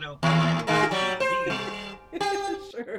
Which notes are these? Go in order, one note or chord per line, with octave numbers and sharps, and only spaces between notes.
D#2
D#3 G#3 A#3
F#3 G3
C5
G3
G4